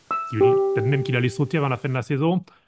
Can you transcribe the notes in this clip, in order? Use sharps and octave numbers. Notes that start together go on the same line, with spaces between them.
E6
G4